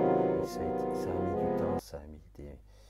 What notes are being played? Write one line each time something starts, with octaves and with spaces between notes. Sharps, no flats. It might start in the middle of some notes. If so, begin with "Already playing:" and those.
Already playing: C3 D#3 F#3 B3 F4
C3 D#3 F#3 B3
C3 F3 G#3 B3